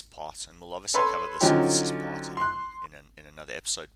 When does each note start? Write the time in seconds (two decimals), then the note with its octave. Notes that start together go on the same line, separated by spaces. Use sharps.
0.94 A4 B4 C#5 B5 C6
1.41 D3 F3 F#3 C#4 D#4 G4
2.37 C6 F#6